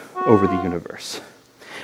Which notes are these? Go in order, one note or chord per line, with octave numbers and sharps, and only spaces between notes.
F#4
F4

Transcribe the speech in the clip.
over the universe.